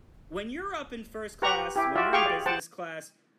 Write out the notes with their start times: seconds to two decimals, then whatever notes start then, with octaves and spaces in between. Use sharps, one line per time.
1.42 G4 B4 F#5 A#5 C#6
1.76 E4 G4
1.95 F4 F#4 D5 E5
2.13 G4 G#4 F5 G5 C#6
2.26 D5
2.46 C5 F#5 G5 A5